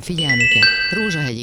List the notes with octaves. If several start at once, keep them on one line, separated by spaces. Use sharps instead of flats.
F#7
B6
E7
F#7
G6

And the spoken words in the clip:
figyelmüket, Rózsahegyi